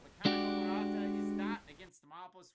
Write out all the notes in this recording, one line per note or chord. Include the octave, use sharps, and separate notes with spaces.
G#3 D4 F#4 G4